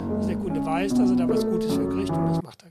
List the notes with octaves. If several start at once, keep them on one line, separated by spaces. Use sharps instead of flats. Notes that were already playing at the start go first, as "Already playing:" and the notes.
Already playing: F#1
G#3
C#4
B2
A3
F#2
E3